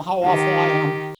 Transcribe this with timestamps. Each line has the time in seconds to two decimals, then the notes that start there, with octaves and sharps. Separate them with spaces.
0.25 D#3 G4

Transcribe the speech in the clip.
how awful I am.